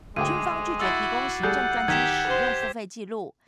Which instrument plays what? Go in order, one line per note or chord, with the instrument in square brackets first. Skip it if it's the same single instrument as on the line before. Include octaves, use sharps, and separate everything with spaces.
[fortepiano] D2 G#4 G5 [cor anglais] G#3 [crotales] D6 D#7
[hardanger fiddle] E4 F#4 [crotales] E6 A6 C7
[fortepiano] G3 G#4 A4 [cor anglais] F#5 [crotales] G6
[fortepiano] D#3 [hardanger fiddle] G4 [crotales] G#6 B6 E7
[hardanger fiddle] G4 C5